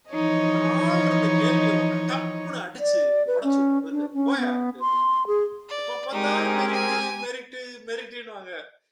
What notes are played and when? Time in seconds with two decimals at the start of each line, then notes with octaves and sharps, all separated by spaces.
0.11 E3 F3 D#4 C#5 D#5
2.79 D5
3.27 B4
3.43 C#4
3.92 D4
4.14 C#4
4.37 B3
4.80 C6
5.27 G#4
5.69 D5
6.13 G#3 C4 D#4 G4 G#4 A#4
6.74 G#5